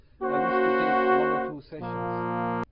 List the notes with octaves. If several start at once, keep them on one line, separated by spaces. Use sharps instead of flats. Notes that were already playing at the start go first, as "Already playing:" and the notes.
A#3 C#4 F#4 C5
A#2 F3 A#3